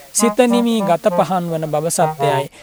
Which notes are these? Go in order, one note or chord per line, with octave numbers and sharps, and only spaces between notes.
G#3
G3
G3
F3
D#3
C#3
C3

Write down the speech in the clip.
සිතනිමී ගත පහන් වන බව සත්‍යයයි.